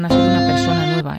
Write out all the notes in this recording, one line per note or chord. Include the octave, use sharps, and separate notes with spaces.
C#2 G#2 C#3 C4 F4